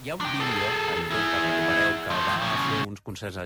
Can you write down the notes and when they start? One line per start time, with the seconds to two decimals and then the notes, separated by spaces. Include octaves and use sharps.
0.21 D4 G5
0.40 G#4 A4
1.11 E4 G#4
2.10 F3 A3
2.42 B1 C#3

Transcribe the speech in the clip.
Hi ha un vídeo a YouTube, que el recupereu, que va fer uns concerts a